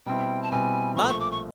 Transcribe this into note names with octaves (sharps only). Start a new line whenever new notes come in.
B2 G3 C4 E4 G5
A5
B2 G3 C4 E4 G#5
A#1 A#2 F3 A3 C#6
C#6
D6
C#6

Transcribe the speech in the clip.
na,